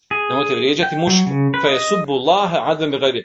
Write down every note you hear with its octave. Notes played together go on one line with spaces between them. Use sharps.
G#4
G5
F#3
C#3
B4
D#5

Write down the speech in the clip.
Nemojte vrijeđati muške. Fe je.